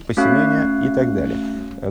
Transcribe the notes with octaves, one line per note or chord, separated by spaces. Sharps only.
A3 C#4 F#4 F5 F#6